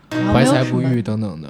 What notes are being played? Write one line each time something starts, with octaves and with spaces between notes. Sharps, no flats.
B2 D#4